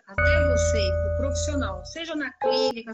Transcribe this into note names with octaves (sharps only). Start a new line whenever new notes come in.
G1 E2 D5 D#6 F#6 C#7
A4 C5 G#5